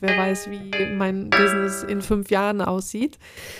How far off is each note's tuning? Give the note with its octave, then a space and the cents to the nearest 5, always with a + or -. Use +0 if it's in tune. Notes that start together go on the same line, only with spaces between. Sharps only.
G#4 -35 D#5 -10
G#4 +0 D5 +0
G3 +0 E4 +0 C#5 +5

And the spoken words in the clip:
wer weiß, wie mein Business in fünf Jahren aussieht.